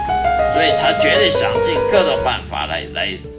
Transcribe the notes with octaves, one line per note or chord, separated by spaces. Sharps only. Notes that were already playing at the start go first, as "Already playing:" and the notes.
Already playing: G#5
F#5
F5
D#5
F5
D#5
F5
D#5
C#5
B4
A#4
B4
C#5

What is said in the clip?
所以他绝对想尽各种办法来来，